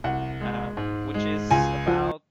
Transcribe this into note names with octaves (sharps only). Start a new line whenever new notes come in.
C2 F#5
G#3
G#2
G#3
C#2 G#5
F3